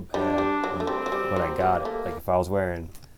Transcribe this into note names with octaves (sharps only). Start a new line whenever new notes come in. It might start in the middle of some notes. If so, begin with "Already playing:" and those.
G3 D4
G3
F#3
A3
G3 C4
F#3
G3
F#3
G3 A#3
A3